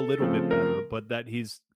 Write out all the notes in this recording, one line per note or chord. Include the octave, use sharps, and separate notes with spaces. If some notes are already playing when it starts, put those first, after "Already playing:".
Already playing: A4
C#3 F3 A3 C4
A#4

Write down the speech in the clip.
little bit better, but that he's